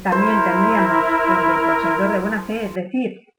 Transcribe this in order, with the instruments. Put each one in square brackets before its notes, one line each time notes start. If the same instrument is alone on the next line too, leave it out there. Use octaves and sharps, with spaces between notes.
[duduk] E4 [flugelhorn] A#4 [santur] C5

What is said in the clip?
también tendríamos el de poseedor de buena fe, es decir,